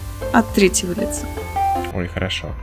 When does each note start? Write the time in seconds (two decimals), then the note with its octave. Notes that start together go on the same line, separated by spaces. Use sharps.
0.21 A3 C5
0.60 A3
0.98 D4 D5
1.17 A4
1.37 F3 A4
1.56 G4
1.75 C4 F4